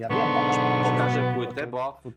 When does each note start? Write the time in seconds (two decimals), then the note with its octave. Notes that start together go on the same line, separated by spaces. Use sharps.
0.10 B1 G#2 D3 B3 C6 C#6